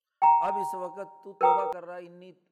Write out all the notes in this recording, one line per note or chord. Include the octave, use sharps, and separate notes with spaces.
G5 A#5
A#4 B4 G5 A#5 D#6